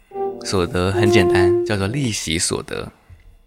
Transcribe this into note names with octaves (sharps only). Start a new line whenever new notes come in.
A#2 G3 B3 G4
F4
G2 E3